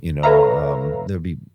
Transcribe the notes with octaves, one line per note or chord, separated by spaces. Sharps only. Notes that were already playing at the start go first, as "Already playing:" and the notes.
A4 B4 C#5 E5 F5 A#5